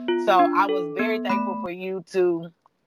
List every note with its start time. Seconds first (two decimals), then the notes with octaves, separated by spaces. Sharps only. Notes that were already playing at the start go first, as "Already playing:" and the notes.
Already playing: B3
0.08 F4
0.39 D4
0.69 A4
0.99 B3
1.29 A3 B5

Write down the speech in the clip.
So I was very thankful for you to